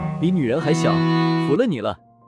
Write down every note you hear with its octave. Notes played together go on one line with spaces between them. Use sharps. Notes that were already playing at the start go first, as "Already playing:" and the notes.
Already playing: D#2 D#3 F#3
E3 B3 F#4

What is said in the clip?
比女人还小，服了你了。